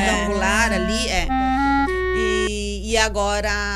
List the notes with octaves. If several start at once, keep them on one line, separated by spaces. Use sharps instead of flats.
G#3
A3
C4
C#4
F#4